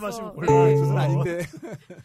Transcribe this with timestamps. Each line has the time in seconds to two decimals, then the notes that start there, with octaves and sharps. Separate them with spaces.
0.48 C#3 A4